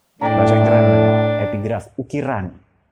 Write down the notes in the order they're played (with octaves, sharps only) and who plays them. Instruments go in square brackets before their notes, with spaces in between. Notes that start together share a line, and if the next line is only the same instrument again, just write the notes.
[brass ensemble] A2 [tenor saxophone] D4 [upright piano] D5 G5 A#5